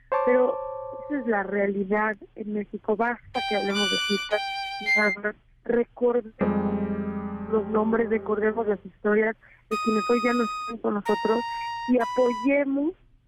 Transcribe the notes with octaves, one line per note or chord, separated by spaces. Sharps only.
C5 C#5 A5 D6
G5
D6 F#6
G5
C7
F2 G3 G#3 G4
D#6
A#5
B5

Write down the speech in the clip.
pero esa es la realidad en México. Basta que hablemos de cifras, recordemos los nombres, recordemos las historias de quienes hoy ya no están con nosotros y apoyemos